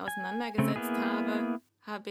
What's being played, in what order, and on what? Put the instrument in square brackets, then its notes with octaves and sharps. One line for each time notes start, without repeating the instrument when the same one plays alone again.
[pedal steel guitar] G#5
C#3 A3 C4
A#3 B3 E4 G#4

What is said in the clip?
auseinandergesetzt habe, habe